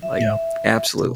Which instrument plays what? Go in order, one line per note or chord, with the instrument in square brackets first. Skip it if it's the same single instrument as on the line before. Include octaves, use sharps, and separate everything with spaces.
[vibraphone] E5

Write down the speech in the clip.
Like, Yeah. It's a little absolutely.